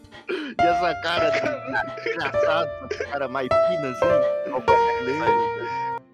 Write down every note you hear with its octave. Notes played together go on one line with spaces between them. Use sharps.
F5
E5
D5
E5
C5
D5
A#4
A#4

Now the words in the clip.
E essa cara de engraçado, essa cara mais fina assim. Lembra,